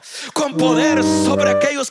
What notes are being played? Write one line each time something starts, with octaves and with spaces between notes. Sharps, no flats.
E3 D#4
G2
D5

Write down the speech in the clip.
con poder sobre aquellos